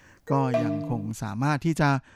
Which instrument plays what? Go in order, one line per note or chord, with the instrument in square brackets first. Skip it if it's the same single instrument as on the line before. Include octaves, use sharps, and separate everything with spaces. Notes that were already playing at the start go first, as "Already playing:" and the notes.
[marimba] A#4
[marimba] D#3 D4 [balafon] E5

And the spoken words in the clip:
ก็ยังคงสามารถที่จะ